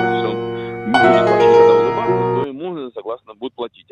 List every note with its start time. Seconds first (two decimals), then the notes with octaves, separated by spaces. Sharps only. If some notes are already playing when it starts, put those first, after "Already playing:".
Already playing: A#2 F#3 F#5
0.94 F#5
1.00 A#2 F#3 E5
1.13 D#5
1.27 G#4
1.40 A#4
1.54 A#4
2.07 B2 F#3